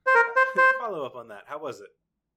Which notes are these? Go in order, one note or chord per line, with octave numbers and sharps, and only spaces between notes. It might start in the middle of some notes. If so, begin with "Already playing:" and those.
C5
A#4
C5
C5